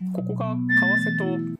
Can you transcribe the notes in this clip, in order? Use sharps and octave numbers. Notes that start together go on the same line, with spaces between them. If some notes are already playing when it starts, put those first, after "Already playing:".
Already playing: F#3
B2
B3
A3 A6
E3
E4